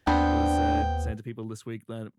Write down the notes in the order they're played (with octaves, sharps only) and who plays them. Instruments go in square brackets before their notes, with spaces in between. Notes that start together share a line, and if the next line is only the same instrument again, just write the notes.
[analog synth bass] D#2 [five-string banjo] B3 C4 [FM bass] D4 [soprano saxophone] G5